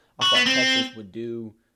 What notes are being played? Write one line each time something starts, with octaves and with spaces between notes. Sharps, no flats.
F#4
B3
C4